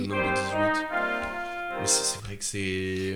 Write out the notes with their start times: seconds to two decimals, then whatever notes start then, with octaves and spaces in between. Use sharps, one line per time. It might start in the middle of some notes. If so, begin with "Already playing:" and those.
0.11 D#3 G3 C4 G4 C5
0.52 D#4
0.90 C3 G3 A#3 F4
1.30 F4
1.70 D#3 G3 C4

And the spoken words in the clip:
jeune homme de 18. Mais c'est vrai que c'est.